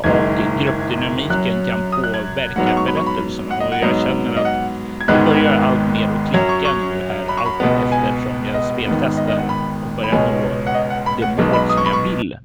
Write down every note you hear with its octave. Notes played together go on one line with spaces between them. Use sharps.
F#1 F#2 D#3 G#3 G#6
G#6
F#2 F#3 C#4 F#6
D#6
F#6
G#6
G#2 F#3 B3 F#5
F#5
C#6
B5
C#6
B5
F#5
D#5
F#5
G#2 F#3 B3 D#5
D#5
F#5
G#6
G#1 G#2 D#3 G#3 B3 F#6
F#2 F#3 C#4 G#6
C#6
C#6
B5
C#6
B5
C#2 B2 G#3 B3
G#5
D#5
G#1 G#2 D#3 B3
D#5
D#5
F#5
B5
B5
C#2 B2 G#3 C#4 G#5
F#5
D#5
F#5
B5
F#5
B1 B2 G#3
B5
D#6
C#6
B5
C#6